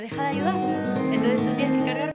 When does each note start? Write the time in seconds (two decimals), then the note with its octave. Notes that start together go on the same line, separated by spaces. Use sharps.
0.11 D#3
0.32 G2
0.39 F#4
0.53 D#3
0.62 C4
0.67 D#4
0.74 G2
0.84 B3
0.96 D#3 C4
1.16 D#2 A3
1.38 D#3 B3
1.58 D#2 C4
1.80 D#3 D#4